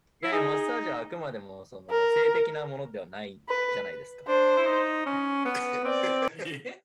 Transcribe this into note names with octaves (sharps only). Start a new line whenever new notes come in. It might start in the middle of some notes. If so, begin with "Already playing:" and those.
E4
D#4 G#4
A#4
B4
D4 C5
E4
D#4
C#4
B3
C4 D5